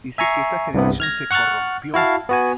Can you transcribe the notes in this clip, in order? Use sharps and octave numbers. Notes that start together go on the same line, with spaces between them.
E5 G#5 A#5 C#6 C7
C2 G2 C3 B3
F6 G#6 A#6
F#5 C#6 F6 F#6 A6
E4 F#4 F5 A5
B3 F#4 G#5